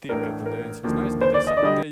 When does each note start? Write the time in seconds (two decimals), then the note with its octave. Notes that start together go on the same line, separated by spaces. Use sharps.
0.09 A1 A2 A3 D4 A#4
0.46 A#4
0.84 D#2 D3 F3 A#3
1.21 C5
1.34 D5
1.47 D#5
1.57 D5
1.62 D3 G3 D#5